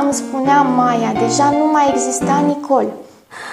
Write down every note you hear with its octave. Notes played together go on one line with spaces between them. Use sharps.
A#3
E3 C4 D4 F#4 G4 C#5
B2 D#3 D4 F4 G4 F#5
F5
G4 F5
F3 G3 B3 C#4 D4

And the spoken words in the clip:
îmi spunea Maia, deja nu mai exista Nicol.